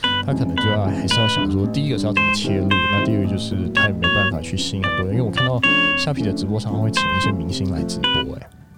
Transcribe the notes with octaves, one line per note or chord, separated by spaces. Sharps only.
G1 B4
F2 C#3 E3 G#3
G1 B4
F2 C#3 E3 G#3
A1 B4
G2 D3
A1
G2 D3
G#2 C5
D#3 G3 C4 E4
G#2 C5
D#3 G3 C4 E4
A1
A2 F#3 A#3
A1 C#5
A2 F#3 A#3 C#5
E2
C#3 F3
E2 D5
C#3 F3
F2 D5
C#3 F3 A3 D4 C#5
F2
C#3 F3 A3 D4
C#2
C#3 F3 A3
C#2 C5
C#3 F3 A3
C3
F3 A3
C3 B4